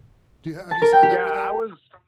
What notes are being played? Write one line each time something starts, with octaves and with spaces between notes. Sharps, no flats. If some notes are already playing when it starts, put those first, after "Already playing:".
A5
A#4
G5
G4